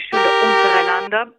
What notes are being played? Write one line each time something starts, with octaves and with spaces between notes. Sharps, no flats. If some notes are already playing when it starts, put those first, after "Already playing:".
G4 A#4